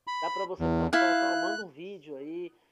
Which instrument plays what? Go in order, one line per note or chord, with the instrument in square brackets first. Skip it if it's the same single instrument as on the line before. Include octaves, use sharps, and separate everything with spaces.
[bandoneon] B5
E2
[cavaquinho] E4 F5 [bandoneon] F#6